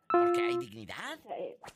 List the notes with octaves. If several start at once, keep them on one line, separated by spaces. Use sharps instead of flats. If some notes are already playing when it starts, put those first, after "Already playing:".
F4 E6